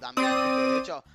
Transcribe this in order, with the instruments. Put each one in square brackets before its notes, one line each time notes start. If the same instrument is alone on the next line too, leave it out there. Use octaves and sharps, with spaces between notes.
[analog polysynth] C4 D5 D#6 D#7